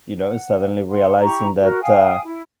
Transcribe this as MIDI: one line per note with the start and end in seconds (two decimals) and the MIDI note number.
0.20 0.66 78
0.89 1.12 78
0.89 1.12 84
1.22 1.45 64
1.22 1.45 67
1.22 1.45 82
1.22 1.45 85
1.60 1.81 66
1.60 1.81 70
1.81 2.20 77
1.81 2.20 79
1.81 2.20 80
1.81 2.20 87
2.23 2.43 64